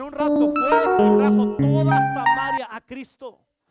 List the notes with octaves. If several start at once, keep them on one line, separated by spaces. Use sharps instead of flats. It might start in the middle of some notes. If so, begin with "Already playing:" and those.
D4
D4
E6
A#4
F#4
G#3
C#3
G5
A#5